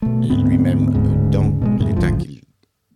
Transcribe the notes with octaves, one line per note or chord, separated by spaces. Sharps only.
B2 A3
D2 G#2 B3 C4
D1 D2 G#2 C#3
B2 G3 G#3
F#2 A2 C#3
G#1 D2 F3